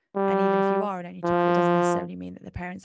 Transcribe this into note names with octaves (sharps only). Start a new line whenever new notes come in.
G3
F3